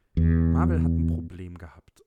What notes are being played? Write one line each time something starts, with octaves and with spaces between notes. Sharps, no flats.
E2